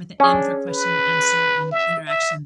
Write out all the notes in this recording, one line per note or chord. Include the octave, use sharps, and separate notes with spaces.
C#4 D4 G#4
B4
E5
E5